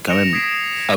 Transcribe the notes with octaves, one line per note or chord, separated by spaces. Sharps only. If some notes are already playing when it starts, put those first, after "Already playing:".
A#6 C#7 D7 E7 F7
D#6 G#6 B6 C7 D7 E7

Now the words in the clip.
quand même à